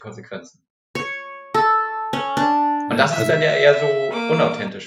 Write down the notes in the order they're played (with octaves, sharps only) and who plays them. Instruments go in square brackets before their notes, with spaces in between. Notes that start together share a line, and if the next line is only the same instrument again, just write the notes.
[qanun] C#5
A4
C#4
D4
[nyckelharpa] E5
A#3 D6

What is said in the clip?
Konsequenzen. Und das ist also, dann ja eher so unauthentisch